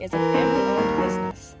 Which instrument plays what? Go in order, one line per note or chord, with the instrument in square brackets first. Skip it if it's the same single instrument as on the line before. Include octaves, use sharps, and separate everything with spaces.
[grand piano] E3 [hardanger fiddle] A#4
[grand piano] C4
G3
D#2
F#3